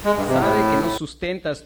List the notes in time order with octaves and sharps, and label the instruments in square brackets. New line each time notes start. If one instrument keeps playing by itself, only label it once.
[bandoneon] G#3
G2
C3
A2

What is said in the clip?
sabe que no sustentas